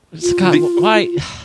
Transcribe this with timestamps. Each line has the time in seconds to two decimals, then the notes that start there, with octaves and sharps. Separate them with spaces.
0.22 F4